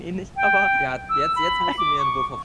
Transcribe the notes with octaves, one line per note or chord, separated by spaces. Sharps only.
G5
E6
B5
D6
C#6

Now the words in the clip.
eh nicht, aber. Ja, jetzt, jetzt musst du mir einen Wurf auf